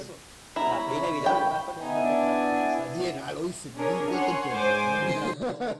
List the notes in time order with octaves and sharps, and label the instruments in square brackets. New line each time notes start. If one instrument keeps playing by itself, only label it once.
[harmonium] G#2 G3 B3 [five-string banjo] E4 [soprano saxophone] A#5
[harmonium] C#5 [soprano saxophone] B5
[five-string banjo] G5
[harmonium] B3 E4 G#5 [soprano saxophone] D#4
[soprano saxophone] D4
[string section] C#4 D4 G#4 A#4 C#5
C#5 F#5 G#5 C6
G#2 G#4 C5 G#5 D6
D#3 C6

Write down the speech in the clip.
eso. Ya, pero Inevitable, me retracto, me retracto, quizás. Bien, ah, lo hice, di Ya. vuelta a un pobre. Me retracto,